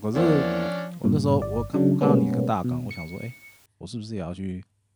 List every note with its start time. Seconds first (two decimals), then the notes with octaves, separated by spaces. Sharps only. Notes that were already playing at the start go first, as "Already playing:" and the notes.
0.15 E2 F3 A#3 C#4 D4 C5 D5
1.04 G2 A#2
1.40 G1 D5
1.74 C#3 F#3 D4
2.01 B2 G3 G#3 A#3 B3 C#4
2.64 B2
2.91 C#7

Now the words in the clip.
可是我那时候我看我看到你一个大纲，我想说，哎，我是不是也要去